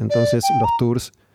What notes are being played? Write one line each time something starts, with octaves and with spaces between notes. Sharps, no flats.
D5
G5
A#5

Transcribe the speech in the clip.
Entonces los tours